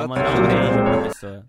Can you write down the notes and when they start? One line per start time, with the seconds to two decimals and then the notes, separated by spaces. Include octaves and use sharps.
0.16 C2 C#5
0.34 A#2 F#3
0.51 A#2 C5
0.69 G#3 C4 C5
0.86 F2 C#5